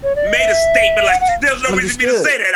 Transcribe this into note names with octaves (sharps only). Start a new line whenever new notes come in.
C#5
D5
D#5
E5
F#5
F#5
F5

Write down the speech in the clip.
made a statement like there's no reason for me to say that.